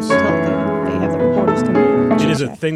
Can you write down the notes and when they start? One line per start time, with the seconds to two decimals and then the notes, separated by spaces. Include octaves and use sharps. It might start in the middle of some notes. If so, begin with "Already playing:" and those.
Already playing: A3
0.10 F#2 C#5
0.28 E3
0.46 C#4
0.65 G#3
0.83 F#2
1.02 E3
1.19 B2 B4
1.38 A3
1.47 A4
1.57 B2
1.75 C#4 G#4
1.93 B2
2.11 A3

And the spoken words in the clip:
us. They tell they have they have the reporters come in and It is a thing